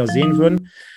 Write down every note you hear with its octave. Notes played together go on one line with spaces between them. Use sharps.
F3
D#4